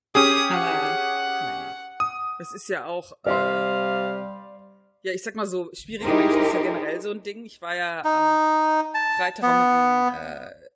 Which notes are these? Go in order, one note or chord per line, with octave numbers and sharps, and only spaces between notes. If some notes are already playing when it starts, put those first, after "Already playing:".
C#4 G4 G#4 D#6
F#5
D#6
C3 G3 D5 F5 C6
D#4 E4 G4 G#4 A#4 C5
D#4
A5
B3